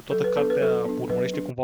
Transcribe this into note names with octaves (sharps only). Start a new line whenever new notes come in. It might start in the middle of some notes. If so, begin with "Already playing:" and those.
F#3 A4
B4
B3 D4 A4
B4
F#3 A4
B3 D4
F#3 B4
D4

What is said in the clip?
toată cartea urmărește cumva